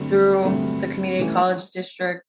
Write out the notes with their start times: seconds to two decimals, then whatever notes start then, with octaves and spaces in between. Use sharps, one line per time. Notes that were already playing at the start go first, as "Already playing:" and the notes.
Already playing: G2 D3 F#3 A3 C4
0.44 G2 D3 F#3 A3 C4
1.18 C3 E3 A3 C#4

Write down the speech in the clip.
through the community college district.